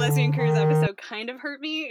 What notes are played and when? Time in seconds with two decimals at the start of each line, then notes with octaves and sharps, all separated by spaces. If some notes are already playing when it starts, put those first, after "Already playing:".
Already playing: D3
0.38 D#3